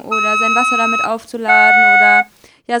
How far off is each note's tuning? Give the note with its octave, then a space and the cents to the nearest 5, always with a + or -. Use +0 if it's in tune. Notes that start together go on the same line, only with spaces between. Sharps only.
E6 -45
F#5 -15